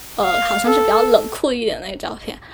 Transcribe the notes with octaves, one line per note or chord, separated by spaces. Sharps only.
F5
A4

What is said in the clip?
呃，好像是比较冷酷一点的那个照片，